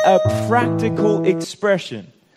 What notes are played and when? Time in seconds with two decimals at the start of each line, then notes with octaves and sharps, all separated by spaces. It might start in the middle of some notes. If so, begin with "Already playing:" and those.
Already playing: D#5
0.25 A2
0.61 E3
0.98 E3